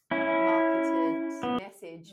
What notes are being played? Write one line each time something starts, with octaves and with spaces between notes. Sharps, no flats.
C#4 E4
B3